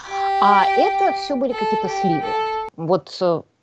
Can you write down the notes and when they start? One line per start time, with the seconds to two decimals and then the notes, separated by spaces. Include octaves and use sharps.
0.09 G4
1.52 A4
1.87 G4
2.23 A4